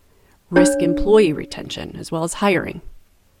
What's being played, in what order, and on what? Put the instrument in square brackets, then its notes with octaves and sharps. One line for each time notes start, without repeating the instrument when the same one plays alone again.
[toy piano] D4 C#5